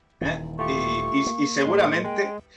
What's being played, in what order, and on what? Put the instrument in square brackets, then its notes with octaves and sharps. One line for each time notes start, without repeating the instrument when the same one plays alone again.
[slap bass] D#1 D#3 E3
[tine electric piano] A3 F4 G4 [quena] C#6
[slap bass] A#3
[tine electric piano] A2 G#3 C6
[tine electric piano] G#3 [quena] G5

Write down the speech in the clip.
¿eh? Y, y- y seguramente